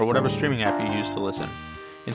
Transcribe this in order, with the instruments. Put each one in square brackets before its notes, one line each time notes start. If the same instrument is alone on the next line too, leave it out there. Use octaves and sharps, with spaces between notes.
[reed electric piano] A2 D3 G3 G#4
D4 F4 E5 G#5 A#5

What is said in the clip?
or whatever streaming app you use to listen, and